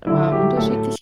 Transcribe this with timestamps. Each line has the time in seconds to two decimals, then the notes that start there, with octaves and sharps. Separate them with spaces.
0.07 D3 E4
0.32 F#3 G4
0.57 A2 A4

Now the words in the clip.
immer unterschiedlich